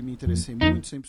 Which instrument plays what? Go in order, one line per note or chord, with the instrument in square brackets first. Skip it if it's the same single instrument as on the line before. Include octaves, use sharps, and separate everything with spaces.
[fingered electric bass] F2 F3 A#3
[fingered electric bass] F2 F3 A#3 [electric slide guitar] D#4